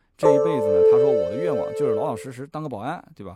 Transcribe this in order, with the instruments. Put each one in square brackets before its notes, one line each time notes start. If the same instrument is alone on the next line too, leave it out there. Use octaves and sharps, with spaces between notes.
[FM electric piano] A4 C5 D5